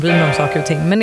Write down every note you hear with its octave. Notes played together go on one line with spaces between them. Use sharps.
G4 C5 D5 D#5 F5 G5